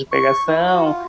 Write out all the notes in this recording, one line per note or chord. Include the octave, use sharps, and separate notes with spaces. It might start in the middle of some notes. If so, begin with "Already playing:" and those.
C#6
E4
F#4
F4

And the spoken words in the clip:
de pegação.